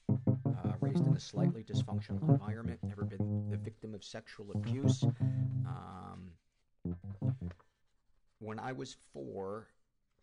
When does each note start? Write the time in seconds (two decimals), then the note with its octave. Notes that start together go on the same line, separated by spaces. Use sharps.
0.09 G#2 C3
0.27 G#2 C3
0.46 A#2 C#3
0.64 G#2 C3
0.82 A#2 C#3
0.95 F3
1.00 C3 D#3
1.37 C#3 F3
1.74 G#2 C3
1.92 G#2
2.11 G2
2.22 D#3
2.28 A#2 C#3
2.47 G#2
2.65 F2
2.83 G2
3.02 G#2
3.19 G#2
4.55 G#2
4.66 A#2
4.84 G#2 C3
5.02 A#2 C#3
5.21 G#2 C3
6.85 F2
7.04 G2
7.22 G#2 C3
7.41 F2